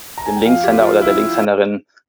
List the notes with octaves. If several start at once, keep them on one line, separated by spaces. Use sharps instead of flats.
A#5
G#5
G5
F3 F5
G4
C4
F4
F3 E4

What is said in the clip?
dem Linkshänder oder der Linkshänderin